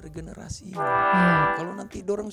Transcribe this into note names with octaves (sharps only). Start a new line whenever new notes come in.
E3 G3 B3 D4 E4 G4